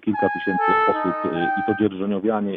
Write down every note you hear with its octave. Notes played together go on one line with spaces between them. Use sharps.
G#5
A4
D#4
G5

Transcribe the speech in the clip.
kilka tysięcy osób e, i to dzierżoniowianie,